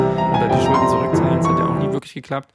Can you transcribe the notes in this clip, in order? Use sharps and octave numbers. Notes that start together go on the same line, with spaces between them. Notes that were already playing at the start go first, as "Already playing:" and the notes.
Already playing: C2 C3 E3 G3 A#5
A#5
G#5
G1 F2 C3 G5
A#5
C6
A#5
G1 F2 E3
C#6
G3